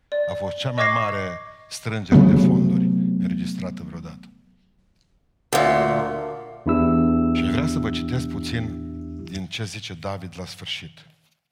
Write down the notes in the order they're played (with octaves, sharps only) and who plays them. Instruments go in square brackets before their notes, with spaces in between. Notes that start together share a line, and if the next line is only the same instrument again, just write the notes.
[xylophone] D5
D#5 C#6 D6 G#6 A#6 C7
[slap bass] C3 F#3 A3 B3
[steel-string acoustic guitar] D2 A#2
[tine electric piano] E2 D4 E4 G4 E6